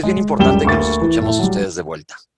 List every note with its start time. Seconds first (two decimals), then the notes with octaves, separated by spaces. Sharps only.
0.03 G#3
0.39 C#2 F#2 G3 G5 E7 G7
0.65 D2 A#3 C#6 A6
1.01 E3
1.20 A2 A3
1.39 F#3 G3